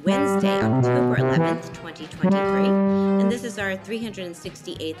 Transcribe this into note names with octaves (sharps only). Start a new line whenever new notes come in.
G3
G3
A2
C3
B2
C3
E3
F#3
G3